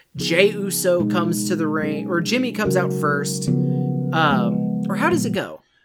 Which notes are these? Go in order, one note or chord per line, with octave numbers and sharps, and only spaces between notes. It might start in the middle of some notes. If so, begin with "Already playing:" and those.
C#3 F3 B3 D#4 G#4
B2 G#3 D#4 G#4
F#3 C#4 G#4
C#3 F#3 C#4 F#4 A#4
C#3 F3 B3
C#3 F3 G#3 B3
A#2 F3 G#3 B3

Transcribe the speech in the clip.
Jey Uso comes to the ring, or Jimmy comes out first. Um, or how does it go?